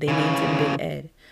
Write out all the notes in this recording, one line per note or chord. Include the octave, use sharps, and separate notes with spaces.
C#3 E3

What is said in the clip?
They named him Big Ed.